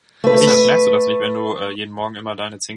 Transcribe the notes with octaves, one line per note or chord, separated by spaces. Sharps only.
A3 B4